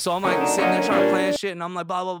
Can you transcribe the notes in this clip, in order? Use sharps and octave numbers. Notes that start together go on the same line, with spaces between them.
D3 F#3 A#3 C#4 D#4
D4
D3 F#3 A#3 C#4 D#4
A#2 G3 A#3 C#4 D4